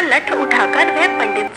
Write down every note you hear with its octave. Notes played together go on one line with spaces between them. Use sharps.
D4 G4 C5 G#5
G5
F#5
G5